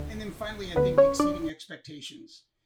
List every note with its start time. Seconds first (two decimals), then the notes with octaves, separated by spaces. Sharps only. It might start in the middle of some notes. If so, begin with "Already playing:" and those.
Already playing: D2 D3
0.76 D2 D3 B3 B4
0.98 C#4 C#5
1.20 D4 D5